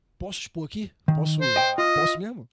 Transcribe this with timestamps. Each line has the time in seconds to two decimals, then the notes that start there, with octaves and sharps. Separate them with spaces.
1.08 D#3
1.41 C5
1.56 D#5 G5
1.78 F4 D#5